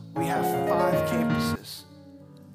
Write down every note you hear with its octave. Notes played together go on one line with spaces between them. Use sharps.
C#3 G#5
F#5
F3 G#3
F#5
C#3 F5
D#5
F3 G#3
C#5
D#3 D#5
A#3
D#3